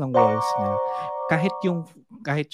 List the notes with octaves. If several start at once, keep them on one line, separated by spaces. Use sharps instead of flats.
C5 D5 F#5 A#5 C#6 D6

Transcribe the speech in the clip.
ng walls niya. Kahit yung kahit